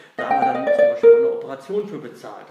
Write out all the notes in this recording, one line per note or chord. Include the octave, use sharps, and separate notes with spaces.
D#5
G5
G5
D#5
D5
D5
A#4